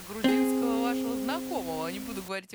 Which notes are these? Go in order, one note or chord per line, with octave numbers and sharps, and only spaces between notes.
C4 G#4